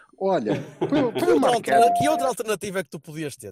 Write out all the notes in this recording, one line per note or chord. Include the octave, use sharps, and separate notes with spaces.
F5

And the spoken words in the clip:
Olha, põe, o outra, que outra alternativa é que tu podias ter?